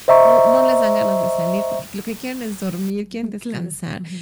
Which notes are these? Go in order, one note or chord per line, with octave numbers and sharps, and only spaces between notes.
C5 D#5 E5 A#5 C#6